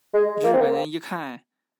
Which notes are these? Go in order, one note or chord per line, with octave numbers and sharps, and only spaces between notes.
G#3
A#3
C4
A#3